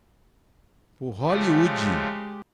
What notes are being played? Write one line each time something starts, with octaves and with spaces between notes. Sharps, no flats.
C#3 F3 G#3 A3 G4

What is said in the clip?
por Hollywood.